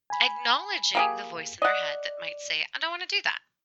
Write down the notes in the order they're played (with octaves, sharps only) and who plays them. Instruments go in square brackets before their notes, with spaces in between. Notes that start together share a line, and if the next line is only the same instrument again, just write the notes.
[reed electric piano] G#5 B5
[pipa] A#3 G4 G#4
[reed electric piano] D5 [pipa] D#5 F#5